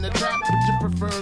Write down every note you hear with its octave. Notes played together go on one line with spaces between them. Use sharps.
D#5
D6
A5